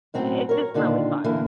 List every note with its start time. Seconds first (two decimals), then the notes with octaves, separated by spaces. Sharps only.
0.14 A2 F#3 C4 C#4 F#4
0.49 A#4 C#5
0.74 A#2 D3 D#3 D4 F4
1.24 A#2 D3 E3 A#3